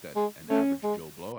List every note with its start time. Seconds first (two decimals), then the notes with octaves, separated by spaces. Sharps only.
0.16 G#3
0.50 A3 C#4
0.83 G#3